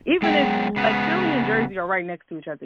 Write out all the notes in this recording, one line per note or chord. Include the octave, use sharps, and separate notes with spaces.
F#2 G#3 B3 G5
C#3 B3